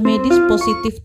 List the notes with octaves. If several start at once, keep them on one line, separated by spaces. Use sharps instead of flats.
C4
F4
C#6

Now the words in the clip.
medis positif